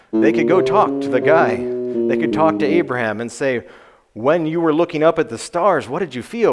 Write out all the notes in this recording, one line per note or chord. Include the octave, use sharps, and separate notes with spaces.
A2
A#2
C3
C#3
C3
B2
B2
A#2
G#2
G#2
G2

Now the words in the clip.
They could go talk to the guy. They could talk to Abraham and say, When you were looking up at the stars, what did you feel?